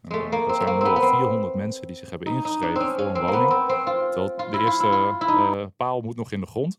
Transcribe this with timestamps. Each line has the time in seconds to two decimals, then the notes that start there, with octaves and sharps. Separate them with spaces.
0.11 G#3 A3
0.32 A#3
0.49 C4
0.60 A3
0.67 A#3
0.81 B3 C4
0.96 B3
1.02 C4
2.26 D#4
2.45 D#4
2.62 D4
2.76 C4 C#4
2.98 C#4
3.15 C4
3.28 A#3
3.33 B3
3.51 C4
3.69 C4
3.87 F4
4.39 F4
4.54 E4
4.67 F4
4.80 E4
4.93 F4
5.21 E4
5.28 D#4